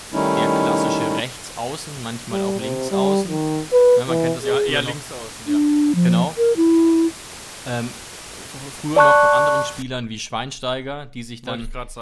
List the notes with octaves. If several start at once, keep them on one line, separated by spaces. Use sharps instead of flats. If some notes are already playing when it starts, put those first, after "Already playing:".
D#3 G3 A3 C#4 D#4 E4
G3
C3
G3
D#3
B4
E3
G#4
D4
F3
A#4
E4
D5 A5 C#6 F#6